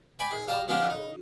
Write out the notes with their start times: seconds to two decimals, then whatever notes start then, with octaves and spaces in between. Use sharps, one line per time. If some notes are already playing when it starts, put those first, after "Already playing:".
0.19 D5 G5 G#5 B5 D6
0.31 G#4
0.48 F5 G5 A5 A#5
0.68 F3 F#3 C#4 D4 G4 A#4
0.90 D#4